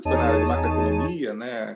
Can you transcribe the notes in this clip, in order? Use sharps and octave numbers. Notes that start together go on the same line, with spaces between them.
E2 D#4 G#4 C#5 A5 D#7